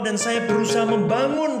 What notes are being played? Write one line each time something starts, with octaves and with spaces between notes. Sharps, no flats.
D5
C#5
C#3 A#4
C#3
C#3
A#3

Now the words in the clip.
dan saya berusaha membangun